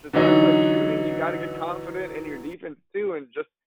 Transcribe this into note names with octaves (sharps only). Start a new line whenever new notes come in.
D3 E3 F#3 D#4